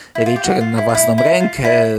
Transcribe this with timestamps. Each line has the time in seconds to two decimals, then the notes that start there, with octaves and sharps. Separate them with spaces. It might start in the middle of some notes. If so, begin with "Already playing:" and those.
0.15 E4
0.26 F4
0.36 G4
0.44 F#4
0.61 F4
0.78 E4
0.89 F4
0.95 E4
1.18 E4
1.40 F4
1.64 E4